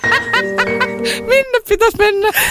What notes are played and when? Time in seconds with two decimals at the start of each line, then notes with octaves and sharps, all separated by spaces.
0.04 A#3 A#6
0.35 G3
0.67 A#3 C#7
0.98 A#3